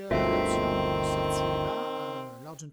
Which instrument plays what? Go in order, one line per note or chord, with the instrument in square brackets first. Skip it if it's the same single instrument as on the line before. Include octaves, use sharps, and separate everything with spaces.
[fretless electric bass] G1 D2 B2 [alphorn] D#3 [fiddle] C4 [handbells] F4 A4 E5